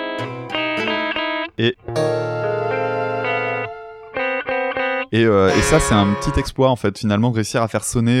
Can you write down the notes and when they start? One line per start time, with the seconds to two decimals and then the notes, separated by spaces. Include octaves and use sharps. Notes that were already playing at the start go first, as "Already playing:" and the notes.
0.19 B2 C4 E4
0.50 G4
0.77 A3 F#4 A4
1.96 D#3 A4 C#5 F5
5.48 C#3 F3